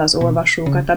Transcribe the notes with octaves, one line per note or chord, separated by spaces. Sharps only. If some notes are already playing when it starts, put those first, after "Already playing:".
B2
C#3